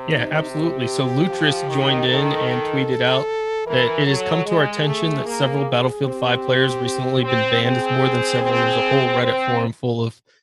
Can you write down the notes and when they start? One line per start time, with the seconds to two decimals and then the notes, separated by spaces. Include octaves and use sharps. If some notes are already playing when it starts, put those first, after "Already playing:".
Already playing: C3
0.10 D#4
0.50 G4
1.29 F3
1.68 D#3
2.08 D#3 A4
3.67 E3 A#4
4.06 F#3 A4
4.46 G#3 G#4
4.85 A3
5.25 A#3
6.03 C4 G4
6.83 C4
7.23 C4
7.62 C4 G#4
8.42 C4
9.21 C4